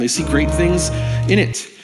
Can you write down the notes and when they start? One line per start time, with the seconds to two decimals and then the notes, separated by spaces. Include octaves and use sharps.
0.15 C#2 D#3 D#4
0.84 A#2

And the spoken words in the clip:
They see great things in it.